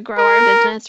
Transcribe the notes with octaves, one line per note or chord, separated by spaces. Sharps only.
A#4